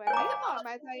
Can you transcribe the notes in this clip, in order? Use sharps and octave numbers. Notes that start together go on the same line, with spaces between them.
C#5 F5 G#5 A#5 D6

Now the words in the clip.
É minha irmã, mas aí.